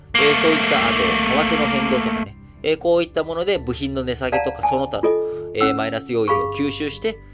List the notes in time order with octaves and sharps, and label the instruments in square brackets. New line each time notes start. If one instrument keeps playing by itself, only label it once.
[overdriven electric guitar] A3 A#3
[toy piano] D5 F5 F#5 A5 A#5
G#5 A5
F4 A4 D#5
C#4 F#5 E6
G#4 F5 B5 C#6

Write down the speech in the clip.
えー、そういった、あと、為替の変動とかね、えー、こういったもので部品の値下げとかその他の、えー、マイナス要因を吸収して、